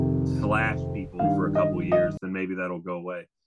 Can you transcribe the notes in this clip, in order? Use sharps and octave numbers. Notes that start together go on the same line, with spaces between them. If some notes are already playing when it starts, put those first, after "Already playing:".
Already playing: F2 C3 D#3
G2 D#3 G3 F5
D#5
D#5